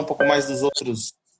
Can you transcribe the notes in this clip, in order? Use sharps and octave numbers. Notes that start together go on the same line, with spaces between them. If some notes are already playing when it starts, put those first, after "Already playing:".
C#5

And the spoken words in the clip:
um pouco mais dos outros,